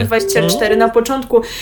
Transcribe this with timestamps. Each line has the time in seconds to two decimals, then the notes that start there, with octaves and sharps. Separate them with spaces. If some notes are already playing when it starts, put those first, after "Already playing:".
0.19 G4
0.35 D5
0.51 F5
0.67 G4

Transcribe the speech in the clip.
i TVN24. Mm. Na początku,